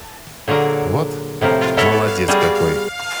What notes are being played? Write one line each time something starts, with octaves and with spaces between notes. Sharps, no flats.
A#2 D3 F#3 G#4 A#4
A2 C3 F3 A#4
B3 E4 A4 C#5
G3 F4 F#4 G#4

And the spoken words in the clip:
Вот. Молодец какой.